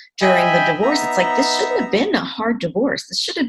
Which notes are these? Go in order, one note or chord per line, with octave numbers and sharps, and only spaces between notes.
D#5 E5 G5 G#5 B5
B3 D#4 E5 A#5